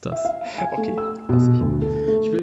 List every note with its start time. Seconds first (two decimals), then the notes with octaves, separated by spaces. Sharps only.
0.12 E5
0.25 F5
0.58 G#5
0.78 A3
0.98 E6
1.29 B2
1.61 D2
1.81 A4
2.08 A3